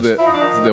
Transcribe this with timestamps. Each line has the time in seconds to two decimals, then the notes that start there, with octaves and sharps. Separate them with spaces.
0.17 F3 E4
0.24 D#4
0.32 D4
0.40 D#3 D#4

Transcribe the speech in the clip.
det, så det